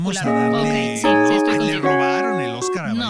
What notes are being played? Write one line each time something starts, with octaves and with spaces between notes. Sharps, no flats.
A#3 C#4 G#4 D#5
D#4 G#4 C#5 G#5
C#4 F#4 C#5 F#5
F#4